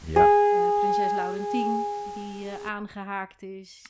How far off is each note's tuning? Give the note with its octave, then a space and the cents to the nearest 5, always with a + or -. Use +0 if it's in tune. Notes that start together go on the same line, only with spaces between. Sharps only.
G#4 -15